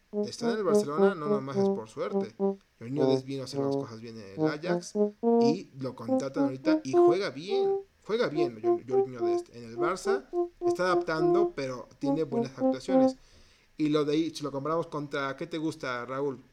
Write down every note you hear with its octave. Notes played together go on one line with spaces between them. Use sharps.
G#3
A#3
G#3
G3
G#3
G3
G3
G3
C3
C#3
D#3
F3
G#3
A#3
C4
C#4
D#4
F4
G4
F4
F4
G4
F4
F4
G4
F4
F4
F4
F4
C#4
A#3
C4
C4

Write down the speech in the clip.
está en el Barcelona, no nomás es por suerte. Jorginho Dest vino a hacer las cosas bien en el Ajax y lo contratan ahorita y juega bien. Juega bien Jorginho Dest. En el Barça está adaptando, pero tiene buenas actuaciones. Y lo de si lo comparamos contra, ¿qué te gusta, Raúl?